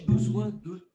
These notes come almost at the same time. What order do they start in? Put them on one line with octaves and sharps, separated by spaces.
G#3 B2 A3